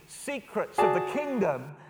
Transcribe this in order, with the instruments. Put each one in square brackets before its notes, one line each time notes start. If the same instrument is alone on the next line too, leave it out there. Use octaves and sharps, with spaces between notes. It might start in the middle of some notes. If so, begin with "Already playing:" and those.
[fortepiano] F#4 G#4 D5 A5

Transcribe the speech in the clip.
secrets of the kingdom